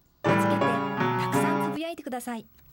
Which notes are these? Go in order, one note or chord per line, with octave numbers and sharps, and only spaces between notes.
A2 E3 G3 D5
C#3 G3 C#5
B2 F#3
C#3 G3